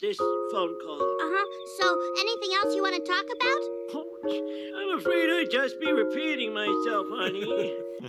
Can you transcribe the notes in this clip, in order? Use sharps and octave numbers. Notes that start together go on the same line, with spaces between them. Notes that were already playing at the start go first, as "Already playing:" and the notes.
F4 G#4 C5 D#6
F#4 A#4 C#5 C#6
F4 C5 D#6
D#4 A#4 C#5
F4 A#4 C#5
D#4 G#4 C#5
F4 G#4 C5 F6
D#4 F#4 C5 F6
D#4 F#4 A#4 D#6
F4 A#4 C#5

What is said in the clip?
this phone call. Uh huh. So, anything else you want to talk about? Oh, I'm afraid I'd just be repeating myself, honey.